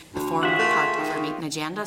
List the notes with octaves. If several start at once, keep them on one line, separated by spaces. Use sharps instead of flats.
D2
F4 G4 G#4 C#5 E5 F#5
A3 A#4 C#6
D#3